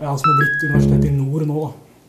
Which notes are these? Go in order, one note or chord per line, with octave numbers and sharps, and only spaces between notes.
E6
G#6
C#2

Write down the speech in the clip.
Ja, som har blitt Universitetet i nord nå, da.